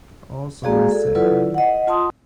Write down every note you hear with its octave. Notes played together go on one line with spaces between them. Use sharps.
G#3 A#3 F#4 G#4 D5 F5
A4
F#3 E4 F4 A4 B4 D5
D#5 F#5
F4 A5 C6 D#6